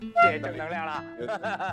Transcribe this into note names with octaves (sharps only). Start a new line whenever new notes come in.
F5